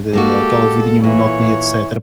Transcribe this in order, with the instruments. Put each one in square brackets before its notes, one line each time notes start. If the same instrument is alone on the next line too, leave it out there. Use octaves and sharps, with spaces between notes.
[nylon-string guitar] G#3 A#3 F#4 [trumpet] G4 [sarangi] A4
[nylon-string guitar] A#2 [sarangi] E3 [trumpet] C#5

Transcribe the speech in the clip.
Da- da- Aquela vidinha monótona e etc.